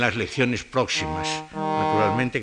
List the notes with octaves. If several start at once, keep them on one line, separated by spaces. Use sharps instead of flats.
D#3
D#3 G3